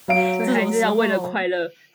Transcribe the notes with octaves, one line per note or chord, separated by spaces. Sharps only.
F#3 F5 D7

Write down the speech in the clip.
所以还是要为了快乐，